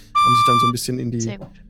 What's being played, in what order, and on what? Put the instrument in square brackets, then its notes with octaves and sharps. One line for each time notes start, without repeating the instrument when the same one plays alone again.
[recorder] D6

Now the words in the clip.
Haben sich dann so ein bisschen in die